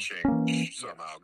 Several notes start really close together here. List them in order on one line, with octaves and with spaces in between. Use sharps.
C#4 A#3 E3